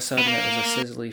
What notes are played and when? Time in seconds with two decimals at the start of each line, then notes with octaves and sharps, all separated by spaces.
0.18 B3
0.26 A#3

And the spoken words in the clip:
sudden it was a sizzly